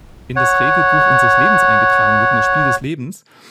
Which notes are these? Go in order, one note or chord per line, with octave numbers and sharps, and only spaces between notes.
C#5 F#5